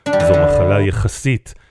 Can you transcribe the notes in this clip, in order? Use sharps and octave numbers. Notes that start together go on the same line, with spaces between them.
D4
G3
E3
E4
D3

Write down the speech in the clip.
זו מחלה יחסית